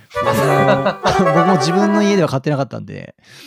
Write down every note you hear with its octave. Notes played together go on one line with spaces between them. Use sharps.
B4 D5
A4 C#5
A4 C#5
G4 B4
F#4 A4
G4
C#5 E5
D5 F#5
F#4 A4
G4
F#4
E4
E4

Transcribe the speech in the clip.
僕あも、 僕も自分の家では買ってなかったんで、